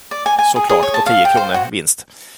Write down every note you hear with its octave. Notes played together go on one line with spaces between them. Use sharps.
D5
G#5
G#5
G#4
G#4
C#5
A5
F5
G5
C5
F#4